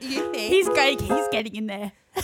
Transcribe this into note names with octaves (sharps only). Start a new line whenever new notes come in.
F4 G#4 B4
F4 G#4 B4
G#4 C5 F5 A#5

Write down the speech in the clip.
you think? he's going? He's getting in there.